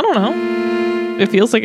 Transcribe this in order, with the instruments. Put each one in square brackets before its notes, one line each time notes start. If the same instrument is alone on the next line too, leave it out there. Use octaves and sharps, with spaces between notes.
[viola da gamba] A3 A#3 F4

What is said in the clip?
don't know. It feels like